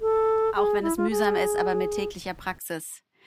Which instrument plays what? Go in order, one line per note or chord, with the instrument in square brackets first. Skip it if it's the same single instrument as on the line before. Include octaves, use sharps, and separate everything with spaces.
[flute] A4
G#4
E4
F4
G#4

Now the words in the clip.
auch wenn es mühsam ist, aber mit täglicher Praxis.